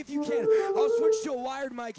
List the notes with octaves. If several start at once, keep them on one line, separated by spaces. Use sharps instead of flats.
D4
A#4
A4
G4
A4
A#4
A4